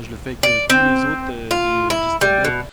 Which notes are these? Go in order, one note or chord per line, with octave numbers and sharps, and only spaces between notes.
D5
C4
F4
E4
G3
B2